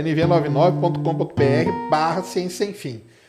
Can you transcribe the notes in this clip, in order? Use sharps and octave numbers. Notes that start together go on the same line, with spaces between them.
D3
B2
A#4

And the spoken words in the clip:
nv99.com.br barra ciência sem fim.